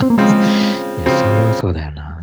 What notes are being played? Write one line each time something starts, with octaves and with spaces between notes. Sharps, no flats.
C4
A#3
C#3 F3 G#3 C4
C#3 F3 C4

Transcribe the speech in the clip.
いや、それはそうだよな。